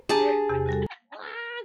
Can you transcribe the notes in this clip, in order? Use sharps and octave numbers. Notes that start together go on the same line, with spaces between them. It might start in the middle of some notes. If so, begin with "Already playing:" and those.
D4 G4 G#4 A5 A#5
E2 C3 G4
G3 F#4 A4